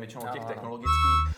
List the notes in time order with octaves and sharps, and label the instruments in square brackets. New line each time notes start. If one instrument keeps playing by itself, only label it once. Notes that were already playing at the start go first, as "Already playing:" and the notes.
[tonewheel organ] D#2 [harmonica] C#6 E6